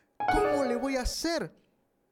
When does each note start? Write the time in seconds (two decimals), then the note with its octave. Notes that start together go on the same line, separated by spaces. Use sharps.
0.20 G#5
0.28 F#5
0.36 G#4
0.45 D5
0.53 C#5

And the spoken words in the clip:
¿Cómo le voy a hacer?